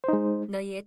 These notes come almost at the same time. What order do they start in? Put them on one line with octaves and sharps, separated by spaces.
C5 D#4 G#3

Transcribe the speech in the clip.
너희의